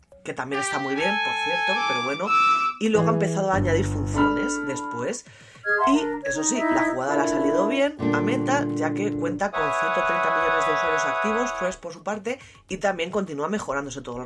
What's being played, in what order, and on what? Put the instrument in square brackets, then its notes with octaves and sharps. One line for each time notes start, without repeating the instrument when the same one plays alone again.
[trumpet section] G4
A4 G#5
[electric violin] D6
D6 E6
[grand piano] E3 G#4
G1
D4 A4 B5 F6
[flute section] G#4 D#5 F6 G#6
E5 F#5 A5 C6
D4 A#4
C#5
D#4
D#4 E4 D#5 E5
[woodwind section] A#2 A3 D4 E4
[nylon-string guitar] A#2 D3 G3 D4
[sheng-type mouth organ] B4 C#5 E5 F#5 G#5 D#6